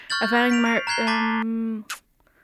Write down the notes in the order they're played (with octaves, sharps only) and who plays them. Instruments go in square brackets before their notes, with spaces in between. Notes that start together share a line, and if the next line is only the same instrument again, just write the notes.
[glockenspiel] C#6 F6 G6 A6 F#7
G6
B6 D7 F7
C7
A#5 F#6 G#6 C7 G7
A5 A#5 C6 D6 A6 B6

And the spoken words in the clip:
ervaring. Maar ehm,